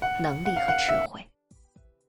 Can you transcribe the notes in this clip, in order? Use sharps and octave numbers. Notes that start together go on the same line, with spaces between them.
F#5
F#5
F5
F#5
E5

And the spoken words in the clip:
能力和智慧。